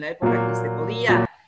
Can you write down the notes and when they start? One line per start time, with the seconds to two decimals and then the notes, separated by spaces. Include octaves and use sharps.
0.22 A#2 F#3 A#3
1.08 A#2 F#3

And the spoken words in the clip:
la época que se podía,